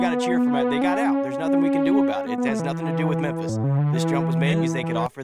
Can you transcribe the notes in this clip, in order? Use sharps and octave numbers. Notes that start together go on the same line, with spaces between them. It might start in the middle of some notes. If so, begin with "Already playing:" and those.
Already playing: B3
C#4
C#4
B3
B3
A3
E3
A2
C#3
D3
E3
E3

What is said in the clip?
got to cheer for him. They got out. There's nothing we can do about it. It has nothing to do with Memphis. This jump was made And- because they could offer